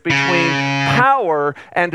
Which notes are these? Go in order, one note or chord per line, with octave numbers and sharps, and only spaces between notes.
C#3